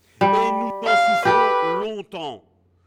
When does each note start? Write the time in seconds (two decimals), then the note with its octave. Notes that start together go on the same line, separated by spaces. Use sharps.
0.21 G3
0.86 F5
1.25 G4 A4 B4